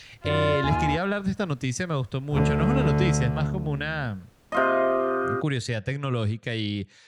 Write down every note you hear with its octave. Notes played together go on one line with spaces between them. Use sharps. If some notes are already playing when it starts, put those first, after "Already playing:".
F#2 F4 D5
D#2 G#5
D2 D3
C3 F4 D#5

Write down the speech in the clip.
Eh, les quería hablar de esta noticia, me gustó mucho. No es una noticia, es más como una curiosidad tecnológica y